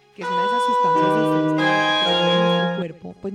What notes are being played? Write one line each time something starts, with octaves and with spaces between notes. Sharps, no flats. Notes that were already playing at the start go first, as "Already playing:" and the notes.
B4
D#3 G4
C5 D#5 G5 G#5
F3 F4 A#4